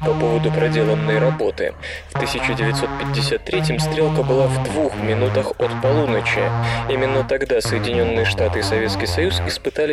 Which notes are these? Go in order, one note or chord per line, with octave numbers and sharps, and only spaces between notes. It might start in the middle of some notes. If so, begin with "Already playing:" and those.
Already playing: D#3
C#3
C3
C#3
D#3
D#3
D#3
C#3
C#3
C3
G2
G#2
A#2
A#2
A#2
A#2
G#2
F2
G2
F2
G2
G2
F2
F2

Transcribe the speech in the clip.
по поводу проделанной работы. В 1953 стрелка была в двух минутах от полуночи. Именно тогда Соединенные Штаты и Советский Союз испытали